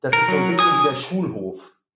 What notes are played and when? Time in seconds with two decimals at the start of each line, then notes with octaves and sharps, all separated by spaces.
0.13 A#4
0.28 F#3
0.59 G#5 D#6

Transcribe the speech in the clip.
das ist so ein bisschen wie der Schulhof,